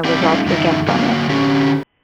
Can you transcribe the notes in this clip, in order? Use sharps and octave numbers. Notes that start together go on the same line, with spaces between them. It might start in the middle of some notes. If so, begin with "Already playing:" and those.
C4 E4 G4 D5
G3 A3 C#4 D#4 F4
F#2 D3 E3 D#4 E4
D3 F#3 A#3 F5
D3 C#4 G4